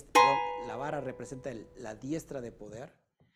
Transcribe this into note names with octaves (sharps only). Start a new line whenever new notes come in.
B4 G#5 A#5 C6